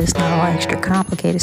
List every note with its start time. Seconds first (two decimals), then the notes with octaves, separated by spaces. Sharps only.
0.15 F#2 C#3 E3 B3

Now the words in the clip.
It's not all extra complicated.